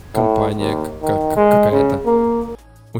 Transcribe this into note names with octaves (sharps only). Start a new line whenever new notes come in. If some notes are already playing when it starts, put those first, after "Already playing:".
A2
D#2
D#3
G#3
C#3
A#3